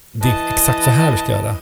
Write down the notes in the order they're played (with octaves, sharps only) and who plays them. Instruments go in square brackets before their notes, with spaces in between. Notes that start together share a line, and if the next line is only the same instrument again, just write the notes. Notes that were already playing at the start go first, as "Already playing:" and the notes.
[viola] E3 D#5 [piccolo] A5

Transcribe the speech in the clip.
det är exakt så här vi ska göra.